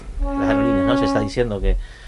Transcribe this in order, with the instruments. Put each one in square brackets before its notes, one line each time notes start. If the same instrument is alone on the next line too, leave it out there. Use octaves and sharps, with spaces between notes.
[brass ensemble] C#4